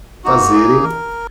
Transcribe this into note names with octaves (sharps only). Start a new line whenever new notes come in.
A#3 D#4 F#4
G#4
A#4